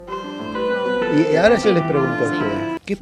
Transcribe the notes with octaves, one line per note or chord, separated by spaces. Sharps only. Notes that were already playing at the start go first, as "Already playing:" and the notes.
Already playing: F3
G3 C5
D4
A2
G3 B4
C4
B2
F3 A4
C4
C3
B3 G4
F4
E3
A3 F4
D4
D3
F3 E4
C4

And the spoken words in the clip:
Wow. Y ahora yo les pregunto a sí, ustedes, ¿qué es sí.